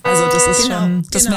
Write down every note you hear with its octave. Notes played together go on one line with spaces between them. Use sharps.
B3